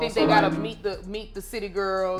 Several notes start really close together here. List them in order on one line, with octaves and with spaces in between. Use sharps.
D#4 C#4 E3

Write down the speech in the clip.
They think so they like, gotta meet the meet the city girl.